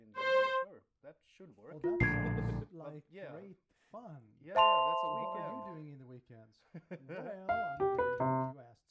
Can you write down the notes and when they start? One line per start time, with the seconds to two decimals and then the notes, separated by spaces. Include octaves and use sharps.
0.17 C5
1.84 F4
2.00 A#1 A2 D3 G#6 C7
4.55 C5 E5 A5 C6 F7
7.49 F5
7.80 G4
7.98 B4
8.20 C3